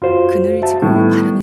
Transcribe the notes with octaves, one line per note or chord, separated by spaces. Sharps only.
F#2 F4 F#4 C5
F#4 E5 A5
A2 D#3 G3 B3